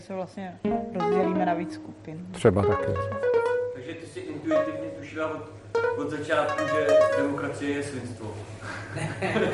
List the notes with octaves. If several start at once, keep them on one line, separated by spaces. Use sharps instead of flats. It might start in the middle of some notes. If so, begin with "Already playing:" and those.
G#3
A#3
G#4
F#4
E4
D#4
G#4
C#5
B4
C#5
C#5
B4
A#4
B4
D#5
C#5
A#4
B4
C#5
D#5
C#5
D#5
C#5
B4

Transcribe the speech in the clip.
se vlastně rozdělíme na víc skupin. Třeba taky. Takže ty si intuitivně tušila od, od začátku, že demokracie je svinstvo.